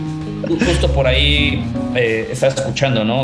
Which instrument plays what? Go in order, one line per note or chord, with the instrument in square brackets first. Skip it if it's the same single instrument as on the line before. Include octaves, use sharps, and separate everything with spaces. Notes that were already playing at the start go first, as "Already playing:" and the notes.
Already playing: [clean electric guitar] D#3
[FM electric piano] G#3
[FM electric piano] C#2 [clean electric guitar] C#3
[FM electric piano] C#2
[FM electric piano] F2 [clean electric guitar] B2
[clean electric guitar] A#2
[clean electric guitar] B2 [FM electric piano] C#4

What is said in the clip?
justo por ahí eh, estás escuchando, ¿no?